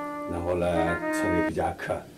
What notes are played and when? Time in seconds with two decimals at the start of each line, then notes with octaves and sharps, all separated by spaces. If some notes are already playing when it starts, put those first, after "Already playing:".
Already playing: D4
0.73 D#4
0.86 F4
1.00 D#4